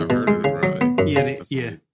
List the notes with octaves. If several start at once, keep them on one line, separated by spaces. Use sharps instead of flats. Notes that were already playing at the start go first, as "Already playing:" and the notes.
Already playing: E2
B2
G#3
C#3
F#3
B3
F#2
C#3